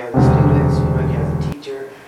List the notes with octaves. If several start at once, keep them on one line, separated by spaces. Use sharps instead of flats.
E1 D2 C3